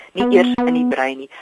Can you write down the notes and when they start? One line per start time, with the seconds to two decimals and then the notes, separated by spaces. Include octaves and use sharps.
0.20 B3
0.58 B3